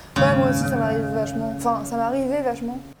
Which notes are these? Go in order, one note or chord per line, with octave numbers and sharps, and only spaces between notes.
F#1 D#2 G#2 C#3